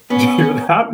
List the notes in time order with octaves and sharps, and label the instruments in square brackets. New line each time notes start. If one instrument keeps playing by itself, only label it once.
[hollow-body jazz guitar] B3 [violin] C#4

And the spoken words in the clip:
You hear that?